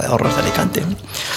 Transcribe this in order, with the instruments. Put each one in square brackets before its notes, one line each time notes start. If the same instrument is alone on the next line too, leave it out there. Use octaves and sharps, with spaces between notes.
[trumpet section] C#4 A4 E5 [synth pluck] D4 C5 D6